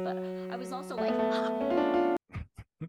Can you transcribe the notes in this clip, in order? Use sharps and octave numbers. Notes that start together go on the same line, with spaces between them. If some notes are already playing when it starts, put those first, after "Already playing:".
Already playing: F#3
A3
B3
A3
C#4
F4
D4
F4